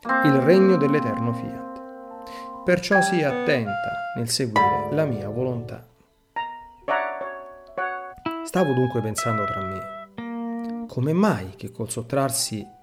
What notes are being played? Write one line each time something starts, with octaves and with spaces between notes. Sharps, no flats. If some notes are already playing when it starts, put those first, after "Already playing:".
A#3 C4
G3 G5 G#6
B3
F5
D2 G#2 D5 B5
A#5
C#5 D5 E5 F#5 A#5
C#5
C#5 F#5
E4
G#5
E5
A#3